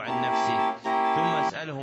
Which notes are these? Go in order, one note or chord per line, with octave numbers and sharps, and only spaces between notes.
A#3 C#4 E4 G4 A5
A5
A5
A#3 C#4 E4 G4 A#5
A5
G5